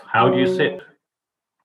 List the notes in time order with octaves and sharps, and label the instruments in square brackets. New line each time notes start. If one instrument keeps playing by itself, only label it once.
[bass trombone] F#3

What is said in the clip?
How do you sit?